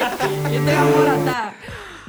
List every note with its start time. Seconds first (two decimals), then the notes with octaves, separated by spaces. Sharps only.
0.23 D3 G4
0.77 C#4 F4 A4